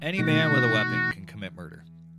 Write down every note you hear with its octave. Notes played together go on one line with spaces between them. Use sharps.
B2 A3 D#4 F#4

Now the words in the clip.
Any man with a weapon can commit murder,